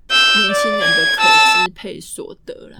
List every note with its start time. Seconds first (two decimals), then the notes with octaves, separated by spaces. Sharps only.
0.11 E6 G6
0.50 D5
0.83 G#6
1.19 A5 E6